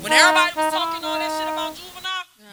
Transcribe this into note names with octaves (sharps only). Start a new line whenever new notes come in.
D#4
D#4
D#4
E4
D#4